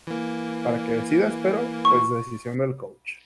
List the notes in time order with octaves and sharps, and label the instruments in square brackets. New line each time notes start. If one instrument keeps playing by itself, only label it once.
[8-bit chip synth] E3 A#3
[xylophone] C#6